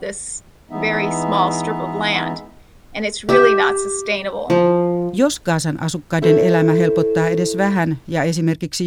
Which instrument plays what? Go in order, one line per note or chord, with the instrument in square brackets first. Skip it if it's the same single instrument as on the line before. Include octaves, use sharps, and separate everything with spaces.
[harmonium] E3 G#3 B3 D#4 E5
[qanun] G4 E5
F3
[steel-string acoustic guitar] E4 F#4 A4 C5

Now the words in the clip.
this very small strip of land and it's really not sustainable. Jos Gaasan asukkaiden elämä helpottaa edes vähän ja esimerkiksi